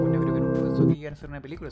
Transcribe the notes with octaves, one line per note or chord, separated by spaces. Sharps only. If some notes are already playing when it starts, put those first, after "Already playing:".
Already playing: C2 C3 E3 C5
C3 E3